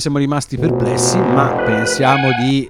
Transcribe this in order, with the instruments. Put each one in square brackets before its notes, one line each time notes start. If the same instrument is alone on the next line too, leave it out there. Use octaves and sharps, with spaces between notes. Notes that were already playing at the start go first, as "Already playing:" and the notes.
[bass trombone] F1 [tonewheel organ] B2
[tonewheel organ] B4
F#5 G#5